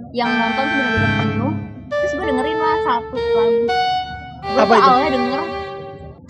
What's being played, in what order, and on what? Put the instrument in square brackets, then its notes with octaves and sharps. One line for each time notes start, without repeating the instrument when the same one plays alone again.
[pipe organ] A3 G5
[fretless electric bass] G#2 C#3
[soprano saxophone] D5
A4
A#4
F#5
[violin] G4 C#5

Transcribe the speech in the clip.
yang nonton tuh bener-bener penuh terus gue dengerin lah satu lagu gue tuh itu? awalnya denger